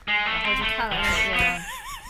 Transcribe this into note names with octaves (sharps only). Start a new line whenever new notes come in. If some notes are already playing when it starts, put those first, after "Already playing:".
G#3
A3
C4
A3
E3
F3
A3
B3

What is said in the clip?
然后就看了那个